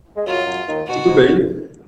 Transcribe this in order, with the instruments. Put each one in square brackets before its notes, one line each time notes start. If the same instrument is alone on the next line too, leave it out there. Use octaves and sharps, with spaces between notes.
[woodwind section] G#3
[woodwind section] F#2 F#3 [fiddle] F4
[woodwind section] F#2 F#3
D#2 D#3
[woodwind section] B2 [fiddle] F#4
[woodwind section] G#2